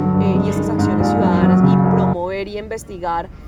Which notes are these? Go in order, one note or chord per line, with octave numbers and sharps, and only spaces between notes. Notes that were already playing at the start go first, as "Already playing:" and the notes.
Already playing: G2 D3 F#3
G2
G#3
D#3
G#2
A#1
F#2
F#3
C#3
F#2